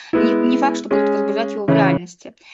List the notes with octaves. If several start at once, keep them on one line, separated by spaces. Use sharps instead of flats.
G#3 B3 E4
G#3 C#4 G#4
C#3 E3 C#4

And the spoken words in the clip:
не, не факт, что будут возбуждать его в реальности.